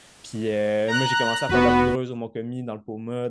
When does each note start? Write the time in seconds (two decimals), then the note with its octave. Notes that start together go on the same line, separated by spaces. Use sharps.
0.88 A#5 F#6
1.49 F1 B3 F#4 B4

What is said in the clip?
Puis euh, moi, j'ai commencé à faire de la poudreuse au Mont-Commis, dans le Poma,